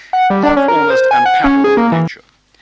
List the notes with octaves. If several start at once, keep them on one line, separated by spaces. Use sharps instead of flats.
F#5
G3
D4
C#4
A#4
C5
G#5
F#5
C#4
G#4
A#3
E3